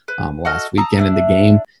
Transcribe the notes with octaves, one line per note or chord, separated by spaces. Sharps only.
B4
F#4 A4 D#5 F6
A5 A#5 D#6 E6
D4 E4 F#4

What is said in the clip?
um, last weekend in the game.